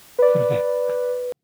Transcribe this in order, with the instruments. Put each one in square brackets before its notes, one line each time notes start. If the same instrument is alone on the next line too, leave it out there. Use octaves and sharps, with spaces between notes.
[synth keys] B4 D5